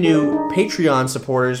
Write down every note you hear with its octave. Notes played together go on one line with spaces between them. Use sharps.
G#4
D5
D4
D#4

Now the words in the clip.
new Patreon supporters.